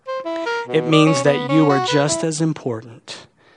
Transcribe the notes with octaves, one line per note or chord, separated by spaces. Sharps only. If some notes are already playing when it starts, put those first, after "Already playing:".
C5
E4
A#4
B2
D5
C#4
B3
C#4
F#4
B4
E4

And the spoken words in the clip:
It means that you are just as important.